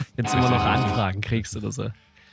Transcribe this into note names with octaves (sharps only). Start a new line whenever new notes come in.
G#2 C3 F#5 D#6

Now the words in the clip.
jetzt immer noch. Anfragen kriegst oder so.